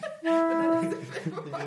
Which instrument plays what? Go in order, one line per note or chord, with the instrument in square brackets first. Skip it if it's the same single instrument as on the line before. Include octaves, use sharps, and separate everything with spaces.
[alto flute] E4